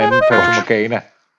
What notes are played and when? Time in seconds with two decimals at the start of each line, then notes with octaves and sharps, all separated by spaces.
0.01 G#4
0.11 C5
0.21 D#5
0.31 F4